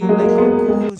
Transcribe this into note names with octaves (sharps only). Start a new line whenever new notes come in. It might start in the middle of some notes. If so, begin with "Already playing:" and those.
Already playing: F#3 A#3
G#3
G#3
A#3
B3
A#3
G#3